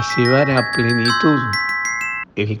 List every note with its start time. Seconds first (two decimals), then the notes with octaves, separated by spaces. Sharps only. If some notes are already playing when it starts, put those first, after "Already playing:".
Already playing: G#5 C#6 E6 G6
0.10 B6
0.25 A#6
0.57 G#6
0.73 G#6
0.90 G#6
1.05 C6 E6 G6 G#6
1.53 B6
1.69 B6
1.85 C7
2.01 E7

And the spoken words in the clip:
llevar a plenitud el